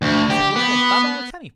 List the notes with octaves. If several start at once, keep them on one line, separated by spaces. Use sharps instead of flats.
D2
G4
B3